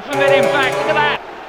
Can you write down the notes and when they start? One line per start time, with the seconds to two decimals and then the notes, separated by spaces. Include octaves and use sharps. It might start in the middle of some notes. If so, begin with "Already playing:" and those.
0.13 C#3 G3 C#4 G4 C#5
0.28 D3
0.43 E3
0.63 E3
0.72 C#3 A3 E4 B4 D5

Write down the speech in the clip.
from it, in fact. Look at that.